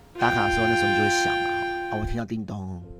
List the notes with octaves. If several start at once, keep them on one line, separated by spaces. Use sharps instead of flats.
F4 G5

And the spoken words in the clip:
打卡的时候，那时候你就会响嘛，哈啊，我听到叮咚，